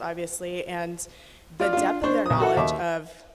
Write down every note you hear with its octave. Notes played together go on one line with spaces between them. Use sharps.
F4 D5 F6
D4 F4
D4 C5 C#6
B1 D#6
F#4 A4 F#5
D#2 E5 D6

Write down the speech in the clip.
obviously, and the depth of their knowledge of